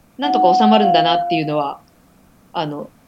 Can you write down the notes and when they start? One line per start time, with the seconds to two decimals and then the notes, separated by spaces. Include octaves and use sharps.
0.24 C4 D#4 F#4 F#5
0.81 C4 F4 F5